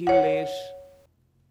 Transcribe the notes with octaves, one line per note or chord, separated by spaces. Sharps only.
C#5 F#5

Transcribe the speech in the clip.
illés